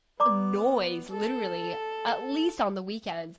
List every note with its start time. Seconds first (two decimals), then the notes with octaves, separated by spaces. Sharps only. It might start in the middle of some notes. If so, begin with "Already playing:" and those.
0.20 B3 D5 A#5 D6
1.10 A4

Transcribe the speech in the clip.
noise literally at least on the weekends.